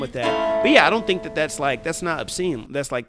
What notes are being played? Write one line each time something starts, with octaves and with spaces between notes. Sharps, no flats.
G#2 A3 C#4 E4 F5